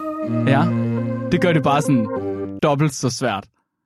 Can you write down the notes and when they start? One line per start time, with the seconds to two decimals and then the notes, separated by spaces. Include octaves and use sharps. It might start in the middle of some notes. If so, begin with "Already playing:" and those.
Already playing: D#4 D#5
0.24 A#2
0.56 D#5
0.70 C5
0.85 A#4
0.97 C4 C5
1.79 A#4
1.85 C4 C5
2.05 A#4
2.16 G2 G3 G4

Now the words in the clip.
Ja. Det gør det bare sådan dobbelt så svært.